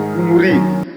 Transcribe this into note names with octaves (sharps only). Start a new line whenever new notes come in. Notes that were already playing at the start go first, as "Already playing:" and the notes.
Already playing: G#2 D#3 G#4 A#4
F#2 D#3 F#3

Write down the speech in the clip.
nous nourrir.